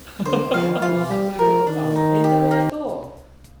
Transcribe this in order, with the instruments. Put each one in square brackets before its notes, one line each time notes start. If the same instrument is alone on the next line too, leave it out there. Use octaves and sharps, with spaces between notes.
[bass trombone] D3 [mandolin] C5
[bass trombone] F3 [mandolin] F5
[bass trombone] F3 [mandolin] F4
[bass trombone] G3 [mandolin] G4
[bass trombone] F3 [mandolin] A#4
[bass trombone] D#3 [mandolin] D4
[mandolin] D#4
G4
A#3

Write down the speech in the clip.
ああそういうことか、うん。エンタメだと